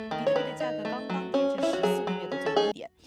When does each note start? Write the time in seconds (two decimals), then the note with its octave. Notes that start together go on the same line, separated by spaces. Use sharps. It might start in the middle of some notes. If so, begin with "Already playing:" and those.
Already playing: A3
0.11 D#3
0.27 C#5
0.36 D#3 B4
0.60 D#4
0.85 A3
1.10 F#3
1.34 C#4
1.58 C#4 E4
1.73 F#4
1.83 F#3 G#4
2.07 F#3
2.32 C#4
2.46 A4
2.56 D#4 G#4